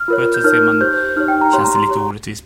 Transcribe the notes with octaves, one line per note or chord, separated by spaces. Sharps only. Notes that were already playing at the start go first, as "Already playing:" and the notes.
Already playing: F6
F4 A#4 C#5
G6
D#4 A#4 C#5 F6
G4 C5 G6
D#4 G4 C#5 F6
G5
A#5
G4 C#5 C6
A#5
C6
G4 C#5